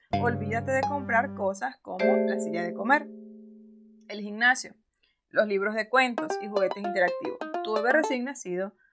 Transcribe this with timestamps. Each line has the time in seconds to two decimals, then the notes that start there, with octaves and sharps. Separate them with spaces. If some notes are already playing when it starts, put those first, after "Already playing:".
0.13 G2 C#3 F5
0.83 G3 G#5
1.99 A3 G4 G#4 C5 D5 E5
6.18 D#4
6.30 G4
6.56 D5
6.71 B5
6.84 F4
7.08 C5
7.25 B4
7.41 D#4
7.54 F4
7.76 D5
7.90 A#3
8.04 A4